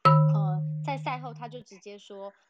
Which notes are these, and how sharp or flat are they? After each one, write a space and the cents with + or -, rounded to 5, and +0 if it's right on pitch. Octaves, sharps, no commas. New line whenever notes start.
D#3 -30 B5 +0 E6 +0